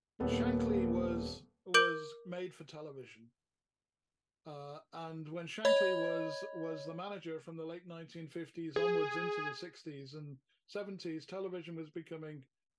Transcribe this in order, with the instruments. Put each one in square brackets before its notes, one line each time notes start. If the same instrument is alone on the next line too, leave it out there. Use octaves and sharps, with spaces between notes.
[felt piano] D#1 B3 A4 [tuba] A#3
[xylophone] A#4 D6 G6 D7 F#7
[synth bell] C#5 D#5 B5 G#6
[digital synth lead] G#4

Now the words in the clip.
Shankly was was made for television. Uh, and when Shankly was was the manager from the late 1950s onwards into the 60s and 70s, television was becoming